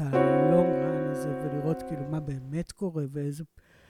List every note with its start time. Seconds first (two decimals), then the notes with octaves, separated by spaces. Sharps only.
0.13 C4 E4 F#4 C#5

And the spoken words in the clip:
הלונג רן הזה, ולראות כאילו מה באמת קורה, ואיזה